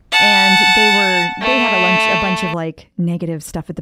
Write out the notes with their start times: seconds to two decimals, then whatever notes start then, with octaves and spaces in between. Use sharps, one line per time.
0.12 F#5 A5
1.42 A3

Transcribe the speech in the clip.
And they were they had a lunch a bunch of like negative stuff at the